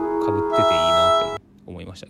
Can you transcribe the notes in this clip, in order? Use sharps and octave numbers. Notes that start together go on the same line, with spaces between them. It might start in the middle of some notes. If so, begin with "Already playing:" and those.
Already playing: E4 F#4 G#4 A#4
E5